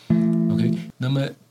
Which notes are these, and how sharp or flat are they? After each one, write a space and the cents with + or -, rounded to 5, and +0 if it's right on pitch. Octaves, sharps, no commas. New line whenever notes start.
E3 +40 A3 +0